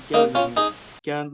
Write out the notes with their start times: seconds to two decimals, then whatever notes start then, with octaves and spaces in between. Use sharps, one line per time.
0.14 A#3 D#4
0.35 C#4 F4
0.57 D#4 G#4